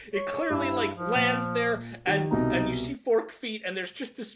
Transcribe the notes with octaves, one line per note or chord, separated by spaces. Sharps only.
C#5
G2 E4
F3
A#2
D#3 G4
C2 B2 D#4 A#5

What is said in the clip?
It clearly like lands there, and and you see Fork Feet, and there's just this